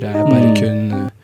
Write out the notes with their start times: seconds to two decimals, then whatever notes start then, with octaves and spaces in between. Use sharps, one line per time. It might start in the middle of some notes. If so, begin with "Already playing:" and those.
Already playing: G4
0.14 D#4 D#5
0.41 D5
0.93 C4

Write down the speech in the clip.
jeg bare Mm. kunne